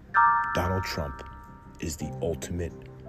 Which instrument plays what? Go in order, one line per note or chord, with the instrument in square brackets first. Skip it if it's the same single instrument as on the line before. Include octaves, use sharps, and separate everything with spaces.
[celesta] A#5 D6 E6 F6 G6 A6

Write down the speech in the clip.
Donald Trump is the ultimate